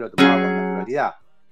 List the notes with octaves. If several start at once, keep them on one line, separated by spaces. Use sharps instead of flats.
F#3 C#4 G#4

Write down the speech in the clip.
lo tomaba con naturalidad.